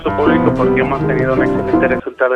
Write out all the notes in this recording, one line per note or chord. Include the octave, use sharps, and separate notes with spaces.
G2
F3 B3
C3
G3 B3
D#2
D#3 G#3
C3
G3 D4 F4
G2
F3 B3 F4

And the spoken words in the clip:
tu público porque hemos tenido un excelente resultado